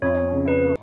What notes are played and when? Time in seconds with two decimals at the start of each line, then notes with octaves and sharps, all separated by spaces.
0.02 F2 C#5
0.33 C#3
0.48 B4